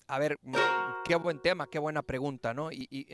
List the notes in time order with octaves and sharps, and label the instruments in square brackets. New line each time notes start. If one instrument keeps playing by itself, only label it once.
[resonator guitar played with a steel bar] F#4 A#4 C5 A#5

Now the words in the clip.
A ver, mm, qué buen tema, qué buena pregunta, ¿no? Y,